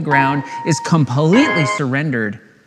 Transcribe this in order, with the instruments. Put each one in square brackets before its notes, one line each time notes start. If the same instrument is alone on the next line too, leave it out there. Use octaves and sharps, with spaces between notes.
[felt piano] A#5
[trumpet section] G#3 C6 [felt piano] G#6 C#7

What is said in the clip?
ground is completely surrendered